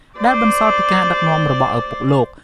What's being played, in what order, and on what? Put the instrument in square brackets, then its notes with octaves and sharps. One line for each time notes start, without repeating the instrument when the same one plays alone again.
[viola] C5 D5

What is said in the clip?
ដែលបន្សល់ពីការដឹកនាំរបស់ឪពុកលោក